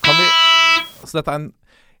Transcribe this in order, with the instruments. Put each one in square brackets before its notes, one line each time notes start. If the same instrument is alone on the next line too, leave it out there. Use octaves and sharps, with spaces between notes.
[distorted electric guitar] E4